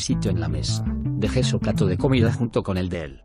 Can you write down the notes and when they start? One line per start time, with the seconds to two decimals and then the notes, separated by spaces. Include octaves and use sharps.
0.11 A1 E3
0.31 A2
0.49 A1
0.68 A2
0.86 C2 A3
1.05 C3 D4
1.25 C2 C4
1.42 C3 A3
1.61 A1 A3
1.74 E3
1.81 G2 D3
1.87 C4
1.99 A1 C4
2.18 G2 D3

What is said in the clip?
sitio en la mesa. Dejé su plato de comida junto con el de él.